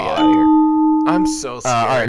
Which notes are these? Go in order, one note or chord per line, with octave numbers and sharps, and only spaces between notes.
D#4 A5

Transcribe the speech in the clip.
God. get out of here. I'm so Uh, all right,